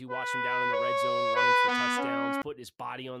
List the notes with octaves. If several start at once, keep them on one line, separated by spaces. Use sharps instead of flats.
B4
C#5
B4
B3
C#4